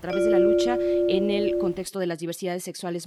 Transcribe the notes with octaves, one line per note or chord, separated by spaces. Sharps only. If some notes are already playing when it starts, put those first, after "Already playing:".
F4 D5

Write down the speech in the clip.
través de la lucha en el contexto de las diversidades sexuales.